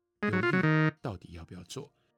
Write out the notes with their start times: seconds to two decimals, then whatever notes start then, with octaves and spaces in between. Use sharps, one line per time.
0.23 G#3
0.33 F#3
0.43 F4
0.53 F#3
0.63 D#3